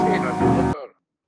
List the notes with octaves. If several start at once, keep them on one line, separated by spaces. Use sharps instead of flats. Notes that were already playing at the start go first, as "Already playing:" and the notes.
Already playing: G#1 G#2 D#3 F#3
E1 D#2 C#3 F#3